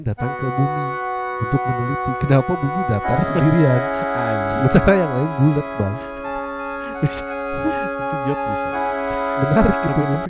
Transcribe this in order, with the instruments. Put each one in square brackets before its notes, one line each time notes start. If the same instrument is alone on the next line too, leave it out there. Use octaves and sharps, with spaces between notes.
[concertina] B3 F#4 F#5
C#4 E4 G#4 D#5
F#5
G#5
C#4 G#4 G#5
A5
A5
G#5
F#5
G#5
G#5
A5
G#5
C#4 E4 G#4 F#5